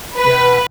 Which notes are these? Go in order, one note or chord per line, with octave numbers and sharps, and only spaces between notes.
B4